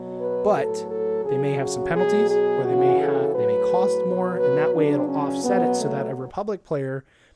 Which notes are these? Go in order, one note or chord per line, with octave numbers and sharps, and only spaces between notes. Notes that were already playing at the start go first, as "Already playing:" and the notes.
Already playing: B2 F#3
B4
A2 F#3 A4
A4
C#3 F#3 G#4
F#4
B2 F#3 G#4
G#4
C#3 E3 F#4
A4
A2 F#3 B4
B2 F#3
B4
C#3 F#3 D4
C#4
B2 F#3 B3
A3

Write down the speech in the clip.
But they may have some penalties or they may have they may cost more and that way it'll offset it so that a republic player